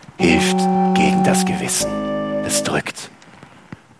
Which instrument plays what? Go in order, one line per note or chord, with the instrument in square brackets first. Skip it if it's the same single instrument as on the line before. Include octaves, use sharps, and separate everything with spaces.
[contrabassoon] F#3 [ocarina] G5
[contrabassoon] G#1 [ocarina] D5